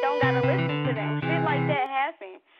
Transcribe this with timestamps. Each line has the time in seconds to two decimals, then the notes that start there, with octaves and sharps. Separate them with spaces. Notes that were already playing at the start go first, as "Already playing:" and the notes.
Already playing: B4
0.23 C3
0.43 C3
0.59 E3
0.69 D3
0.85 C3
0.96 D3
1.22 C3 E3 G#4
1.48 C3 E3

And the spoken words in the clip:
don't gotta listen to them. Shit like that happen.